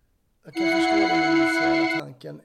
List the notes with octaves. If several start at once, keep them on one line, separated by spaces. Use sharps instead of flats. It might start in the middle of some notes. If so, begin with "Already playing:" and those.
E4 F#5 C7 C#7